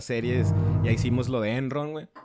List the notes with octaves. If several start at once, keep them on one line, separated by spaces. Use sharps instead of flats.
A1 G2 B2 D#3 E3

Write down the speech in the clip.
serie. Ya hicimos lo de Enron, güey.